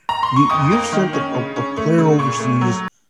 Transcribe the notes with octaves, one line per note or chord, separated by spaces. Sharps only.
A#5
C6
C#6
F2 D#6
A#3
D#3
C#4
C#3
C#4
A3
C#3
A#2 C#6
A3
F#3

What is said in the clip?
you you've sent a, a, player overseas,